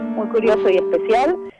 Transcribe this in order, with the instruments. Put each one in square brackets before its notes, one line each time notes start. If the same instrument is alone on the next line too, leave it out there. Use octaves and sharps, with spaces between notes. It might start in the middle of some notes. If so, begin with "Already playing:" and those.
Already playing: [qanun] A3 D4 [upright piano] A#3
[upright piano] G3